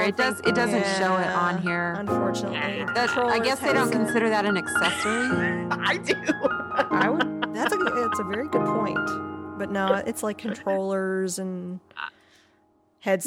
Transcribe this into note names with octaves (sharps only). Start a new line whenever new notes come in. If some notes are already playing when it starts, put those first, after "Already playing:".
Already playing: G#6
F6
F3 G#3 F4 F6
G#6
F6
A#2 G#3 C4 F4 D#6
F6
G#6
F6
G#6
C3 D#3 A#3 F6
G#6
F6
G#6
F6
D#6
A#2 F3 G#3 F6
G#6
G#6
D#6
F6
D#6
D#3 G#3 D#4 C6
D#6
F6
D#6
D#6
C6
C3 D#3 G#3 F4 C6
D#6
C6
C6
F6
D#6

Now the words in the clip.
don't It does. It doesn't show it on here. Unfortunately, That- I guess they don't headset- consider that an accessory. I do. I would. That's a. It's a very good point. But no, it's like controllers and headsets.